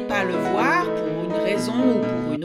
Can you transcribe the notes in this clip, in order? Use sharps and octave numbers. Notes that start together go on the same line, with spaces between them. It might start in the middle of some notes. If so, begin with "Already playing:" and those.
Already playing: G#3 B3
B2 C#5
B4
G#3 B3 E4
F#4
E3 E4
A3 D#4
E3
A3 D#4
B2
A3 D#4
B2